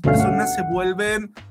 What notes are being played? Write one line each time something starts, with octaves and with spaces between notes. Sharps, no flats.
D2 G2 B2 A3 C#4 F5
F#5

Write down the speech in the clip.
personas se vuelven